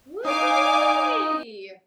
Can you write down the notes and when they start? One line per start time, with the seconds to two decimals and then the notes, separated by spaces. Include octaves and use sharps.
0.25 D#4 F5 G#5 D6